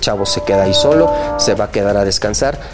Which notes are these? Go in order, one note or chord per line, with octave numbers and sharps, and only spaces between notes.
G2
E4
E3
D4
G2
G2 G3
G2 A3
E3 A#3